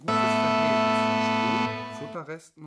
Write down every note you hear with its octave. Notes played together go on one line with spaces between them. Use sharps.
A2 A3 B3 E5